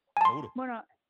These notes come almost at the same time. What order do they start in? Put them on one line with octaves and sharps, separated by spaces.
G#5 A5 C6